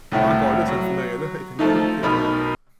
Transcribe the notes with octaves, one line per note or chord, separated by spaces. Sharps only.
C2 A2 E4
F#3
F3 A3 D#4
B1 B2 D#4 A#4 B5